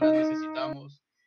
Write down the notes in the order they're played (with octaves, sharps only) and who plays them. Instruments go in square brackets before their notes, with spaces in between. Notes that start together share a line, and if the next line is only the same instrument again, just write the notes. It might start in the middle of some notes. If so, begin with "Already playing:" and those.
[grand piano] D#4 D#5